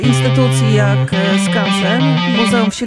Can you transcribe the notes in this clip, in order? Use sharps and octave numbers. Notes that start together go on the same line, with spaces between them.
C#3
C3
F3
G3
F3
G3
F3
D#3
F3
G3
G3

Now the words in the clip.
instytucji jak Skansen, Muzeum Wsi